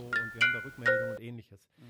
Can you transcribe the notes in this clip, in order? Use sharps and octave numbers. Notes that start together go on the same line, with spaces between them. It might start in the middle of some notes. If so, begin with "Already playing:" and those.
F6 A6
F6 F#6 C7 D7 F#7
C5 F6 F#6 A#6